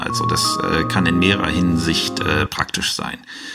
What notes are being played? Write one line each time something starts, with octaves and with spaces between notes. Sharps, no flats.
A#2 C#6
G#3
D#4 D#6
C4
A#2
G3
D#4
C4
G#2
G3
F4
C4
G2 D#6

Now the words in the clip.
Also das äh, kann in mehrerer Hinsicht äh, praktisch sein.